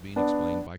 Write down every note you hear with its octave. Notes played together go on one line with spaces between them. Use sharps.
B3 D4